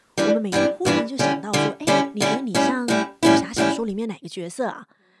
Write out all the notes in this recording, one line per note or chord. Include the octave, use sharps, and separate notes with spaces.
G2 E3 G3 D4
G2 E3 G3 D4
G2 E3 G3 D4
D3 G3 C#4 E4
D3 G3 C#4 E4
D3 G3 C#4 E4
D3 G3 C#4 E4
A2 G3 C#4 E4
A2 G3 C#4 E4
A2 G3 C#4 E4
A2 G3 C#4 E4